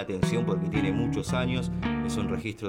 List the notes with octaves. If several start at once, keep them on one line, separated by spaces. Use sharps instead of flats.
E3 F#3
D#1 D3 D#3 C#4
D1 F3
D2 A#3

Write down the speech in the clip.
atención porque tiene muchos años, es un registro